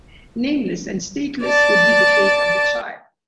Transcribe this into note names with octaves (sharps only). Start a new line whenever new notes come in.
D5 A5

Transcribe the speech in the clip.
Nameless and stateless would be the fate of the child.